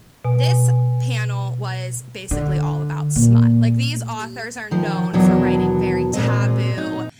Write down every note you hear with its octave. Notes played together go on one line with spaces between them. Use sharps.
B2 G#5
D3
A#2
D#3 F3
D#2 B2 E3 F#3 D4
A#2 G#3 C4 D#5
D#4